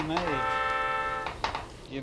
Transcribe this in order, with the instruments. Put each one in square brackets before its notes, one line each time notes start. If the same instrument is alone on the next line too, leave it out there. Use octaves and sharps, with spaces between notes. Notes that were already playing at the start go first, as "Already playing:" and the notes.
[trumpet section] C4 D4 A4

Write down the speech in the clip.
made. You